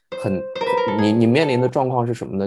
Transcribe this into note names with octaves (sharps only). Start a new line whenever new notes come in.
C5
C5
A#4
B4
A#4
A4
G#4
A4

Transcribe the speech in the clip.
很很，你你面临的状况是什么呢？